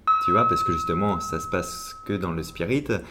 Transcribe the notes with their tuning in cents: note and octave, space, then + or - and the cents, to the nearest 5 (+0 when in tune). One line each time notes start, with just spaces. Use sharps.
E6 -40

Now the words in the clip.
Tu vois, parce que justement, ça se passe que dans le spirit.